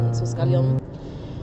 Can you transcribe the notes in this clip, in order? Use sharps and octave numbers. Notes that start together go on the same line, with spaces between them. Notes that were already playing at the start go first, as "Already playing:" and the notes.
Already playing: A#2
C3